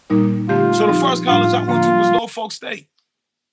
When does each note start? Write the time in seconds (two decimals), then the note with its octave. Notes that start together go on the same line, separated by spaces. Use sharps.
0.10 A#2 G3 A#3 D#4 A#4
0.49 D3 A3 C4 F4 G4
0.88 F3 C4 D#4 G4
1.27 A2 G3 D4 F4
1.68 D3 F3 A#3 F4